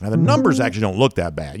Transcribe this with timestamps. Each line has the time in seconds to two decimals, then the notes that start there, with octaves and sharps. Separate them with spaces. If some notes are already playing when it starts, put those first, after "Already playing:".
0.15 E3
0.26 A#2
0.37 C4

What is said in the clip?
Now the numbers actually don't look that bad.